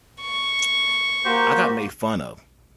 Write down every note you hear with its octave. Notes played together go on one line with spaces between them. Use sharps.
C#6
A#3 F#4 G4 C5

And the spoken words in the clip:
I got made fun of.